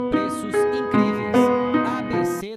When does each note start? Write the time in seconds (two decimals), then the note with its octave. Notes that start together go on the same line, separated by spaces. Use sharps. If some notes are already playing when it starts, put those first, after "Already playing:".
Already playing: B3
0.13 D#4
0.54 G#4
0.94 G#3
1.34 B3
1.74 D#4
2.13 F3